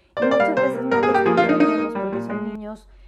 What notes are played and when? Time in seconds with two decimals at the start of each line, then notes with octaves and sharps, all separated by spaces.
0.17 D5
0.22 A#3 C5
0.31 D5
0.39 G3 F5
0.57 C3 C5
0.74 A#3
0.91 G2 A#4
1.03 G#4
1.09 A#3
1.14 G4
1.25 F3 G#4
1.37 F4
1.43 A#3
1.49 D#4
1.60 A#3 D#4
1.78 A#3
1.95 G3
2.12 A#2
2.30 G#3